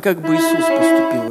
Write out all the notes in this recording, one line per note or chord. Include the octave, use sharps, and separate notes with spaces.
E4
E4
E4
E4
C#4
E4